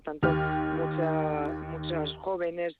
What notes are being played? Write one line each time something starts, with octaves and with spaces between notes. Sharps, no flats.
D#2 G4 F6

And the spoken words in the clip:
tanto mucha, muchas jóvenes